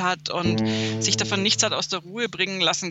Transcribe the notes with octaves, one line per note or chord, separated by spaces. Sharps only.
A2